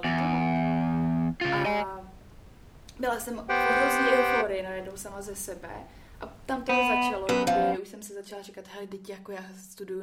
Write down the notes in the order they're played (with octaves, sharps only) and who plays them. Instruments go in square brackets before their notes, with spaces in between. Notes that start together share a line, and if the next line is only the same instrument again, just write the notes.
[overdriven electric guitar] E2
C#3 F4
D#5 G#5
[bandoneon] B3 G4 C5 F#5 G5
[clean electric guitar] B3
[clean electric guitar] F#2 [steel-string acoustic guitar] B3
[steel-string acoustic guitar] F3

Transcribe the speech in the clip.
litovat. A byla jsem v hrozný euforii najednou sama ze sebe a tam to začalo, kdy už jsem si začala říkat, hej, teď jako já studuju